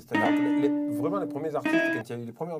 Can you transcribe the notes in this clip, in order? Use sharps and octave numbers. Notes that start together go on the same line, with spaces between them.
D#4
D4
D#4
E4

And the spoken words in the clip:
C'est-à-dire que les- les- vraiment, les premiers artistes, quand il y a eu les premières